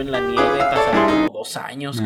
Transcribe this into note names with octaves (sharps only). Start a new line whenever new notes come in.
G4
C#4 F4 G#4 B4 D6
F5 E6
A4 C#5 D5
G2 E4 G#4 C6
D#4